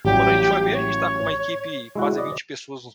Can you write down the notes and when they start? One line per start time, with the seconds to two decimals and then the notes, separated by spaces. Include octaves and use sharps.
0.05 A1 F#3 G3 G4
0.73 C#5
1.95 G#3 E4 F#4
2.18 D5 D#5